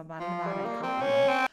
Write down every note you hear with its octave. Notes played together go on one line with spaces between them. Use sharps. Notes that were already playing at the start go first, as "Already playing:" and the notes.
F3
G3
A#3
C4
C#4
C4